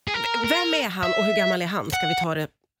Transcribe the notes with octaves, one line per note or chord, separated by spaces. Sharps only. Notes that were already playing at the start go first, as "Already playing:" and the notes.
G#4
A#4
A#4
E5
F#5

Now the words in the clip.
Vem är han och hur gammal är han? Ska vi ta det